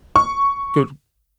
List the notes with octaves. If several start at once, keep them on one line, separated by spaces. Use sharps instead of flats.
C#6